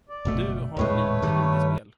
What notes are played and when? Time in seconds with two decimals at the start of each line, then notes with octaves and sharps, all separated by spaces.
0.09 D5
0.25 F#1 B2 A3
0.77 D#1 A2 G#3 A3 B4 C#5
1.22 G2 D#3 G3